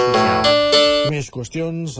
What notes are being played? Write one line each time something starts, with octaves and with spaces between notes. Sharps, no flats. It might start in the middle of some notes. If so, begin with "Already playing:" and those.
Already playing: B2
A2
D4
D4 A4